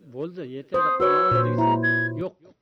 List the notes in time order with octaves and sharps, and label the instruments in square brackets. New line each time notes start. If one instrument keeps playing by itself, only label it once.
[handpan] C5 [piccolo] D#6
[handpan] F#4 B4 C#5 [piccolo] E6
[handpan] A#2 C5
[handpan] E4 [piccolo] A#5
[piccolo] G#6